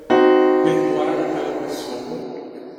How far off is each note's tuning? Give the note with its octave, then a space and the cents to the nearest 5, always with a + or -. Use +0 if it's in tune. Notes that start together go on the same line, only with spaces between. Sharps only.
C4 -15 D#4 +0 F#4 +0